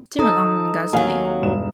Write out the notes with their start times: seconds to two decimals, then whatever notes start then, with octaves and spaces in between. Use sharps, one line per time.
0.19 D#4 A4 A#5 D#6
0.93 D#2 F#3 F5 G#5
1.42 E1 G2 E7